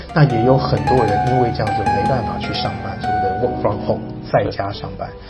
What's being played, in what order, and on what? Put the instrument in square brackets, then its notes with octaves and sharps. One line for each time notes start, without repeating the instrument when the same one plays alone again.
[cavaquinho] F5
[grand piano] D#2 C#3 E3 A3 [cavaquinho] F#5
[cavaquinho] A5
G#5
G5
F#5
F#5
G5
[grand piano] E2 B2 G#3 [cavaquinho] G#5
[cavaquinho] G#5
F5
F#5
G5
F#5
[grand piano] B2 F#3 A3 C4 D#4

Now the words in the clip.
那也有很多人因为这样子没办法去上班，所谓的 work from home，在家上班。